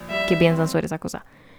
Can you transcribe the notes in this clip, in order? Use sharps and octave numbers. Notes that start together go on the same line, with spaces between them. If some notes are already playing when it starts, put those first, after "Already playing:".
Already playing: A#1
G3 E5
C4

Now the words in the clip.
qué piensan sobre esa cosa.